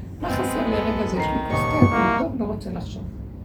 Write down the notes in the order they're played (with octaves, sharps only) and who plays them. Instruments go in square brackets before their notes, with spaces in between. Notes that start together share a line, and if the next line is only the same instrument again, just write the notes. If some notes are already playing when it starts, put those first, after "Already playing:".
[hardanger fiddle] G#3 B3 [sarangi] C4
[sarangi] A4
[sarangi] D#3 [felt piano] A#5 C7
[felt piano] D#1 D#5 [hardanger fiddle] C#6
[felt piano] C2 E3 [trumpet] A#3 [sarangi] D#4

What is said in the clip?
מה חסר לי הרגע הזה? יש לי כוס תה, הכל טוב, לא רוצה לחשוב.